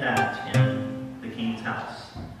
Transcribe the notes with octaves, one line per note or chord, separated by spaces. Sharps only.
G4
C3